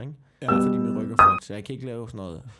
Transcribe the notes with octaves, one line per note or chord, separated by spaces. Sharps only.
B2 G3 B3 E6
D#6